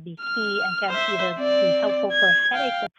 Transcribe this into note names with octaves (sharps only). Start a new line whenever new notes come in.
F6
C5 E5
C4 D5
G#6
F5 G5